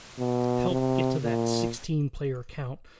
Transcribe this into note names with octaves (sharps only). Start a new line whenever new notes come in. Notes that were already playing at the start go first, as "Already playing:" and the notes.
B2
C3
A#2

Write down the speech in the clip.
help get to that 16 player count